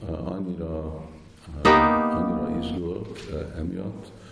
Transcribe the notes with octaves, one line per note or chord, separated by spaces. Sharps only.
A#3 B3 D#4 G4